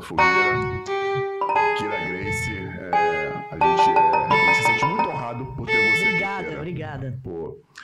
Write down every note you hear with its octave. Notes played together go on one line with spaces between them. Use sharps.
F#4 A#5
G4
B5
A#5
G#4 A5
A4
A4
G#4 G#5
G4 A5
A5
A5
A#5
A4 B5
A#5
A#5
B5
A#5
A4